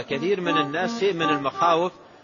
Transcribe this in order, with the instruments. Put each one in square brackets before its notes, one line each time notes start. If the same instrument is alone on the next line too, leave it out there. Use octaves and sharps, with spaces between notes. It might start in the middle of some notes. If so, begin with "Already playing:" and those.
[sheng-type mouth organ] A#3
D4 G4
A#3
D4 G4
G4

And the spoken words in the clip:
كثير من الناس شيء من المخاوف